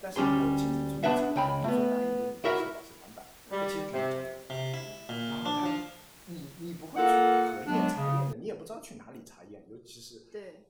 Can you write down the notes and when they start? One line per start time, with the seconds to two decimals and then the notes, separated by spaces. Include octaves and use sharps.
0.16 D2 G3 C#4 G4 C6
1.03 B3 D4 B4 E5 F#5
1.36 C#2 G5 B5
1.64 A3 B3
2.44 E4 F#4 A#4 E5 F#5
3.52 G3
3.94 C3
4.50 C3
4.74 E4
5.09 A#2
5.45 D4
5.66 F3
6.97 A#3 F4 A4 A#4 F#5
7.67 F#3 G#3 B3 D4
7.96 C#3